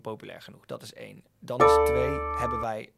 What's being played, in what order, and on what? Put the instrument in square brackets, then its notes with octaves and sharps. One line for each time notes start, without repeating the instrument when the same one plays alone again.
[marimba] D2 A5 B5 [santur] A4 D5